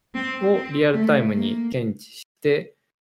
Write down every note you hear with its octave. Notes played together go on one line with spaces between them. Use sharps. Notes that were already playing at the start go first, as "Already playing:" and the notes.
C4
C4
A3
A#3